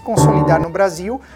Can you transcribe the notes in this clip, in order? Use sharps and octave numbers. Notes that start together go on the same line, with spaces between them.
D#2 D3